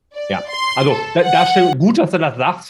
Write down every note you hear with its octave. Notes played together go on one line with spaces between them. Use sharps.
D5
C6
A4
F#5